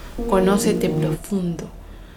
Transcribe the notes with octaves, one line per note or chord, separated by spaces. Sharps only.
A#3
F3
F3
D#3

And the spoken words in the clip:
Conócete profundo.